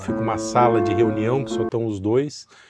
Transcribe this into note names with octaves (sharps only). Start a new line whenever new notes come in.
A2
A3 F4
A2
A3 F4